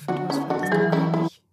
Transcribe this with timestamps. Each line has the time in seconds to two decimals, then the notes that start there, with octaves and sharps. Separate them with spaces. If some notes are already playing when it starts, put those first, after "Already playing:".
Already playing: D3
0.08 D4 F#4
0.30 C#4 E4
0.50 D4 F#4
0.63 F#3
0.72 E3 E4 G#4
0.92 C#4 E4
1.14 E4